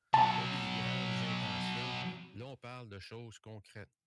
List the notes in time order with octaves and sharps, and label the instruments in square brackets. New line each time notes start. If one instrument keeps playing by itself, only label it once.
[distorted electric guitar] B2 F#3 [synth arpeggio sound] A5